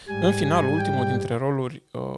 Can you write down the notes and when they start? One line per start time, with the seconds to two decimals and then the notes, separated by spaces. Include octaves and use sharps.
0.08 G#2 G3 G#5
0.43 G#5
0.78 G5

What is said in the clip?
în final, ultimul dintre roluri uh,